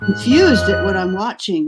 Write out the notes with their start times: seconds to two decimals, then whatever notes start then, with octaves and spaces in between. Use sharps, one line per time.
0.01 G#2 F#6
0.31 F2 D#5